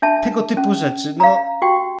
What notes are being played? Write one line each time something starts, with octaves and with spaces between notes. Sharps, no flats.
D4 E5 A5
C#4
F5 A#5
F#4 G4 G5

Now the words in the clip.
tego typu rzeczy. No